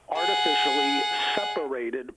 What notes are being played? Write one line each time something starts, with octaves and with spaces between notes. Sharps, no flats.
G#4 F#5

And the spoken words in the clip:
artificially separated